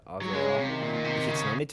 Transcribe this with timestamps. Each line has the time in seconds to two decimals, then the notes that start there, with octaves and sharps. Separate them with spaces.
0.22 F#3
0.33 C#3 G#3
0.58 C3
0.69 D#3
0.81 A#2
0.94 A#2
1.05 C3
1.28 C#3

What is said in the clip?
Also ja, ist jetzt noch nicht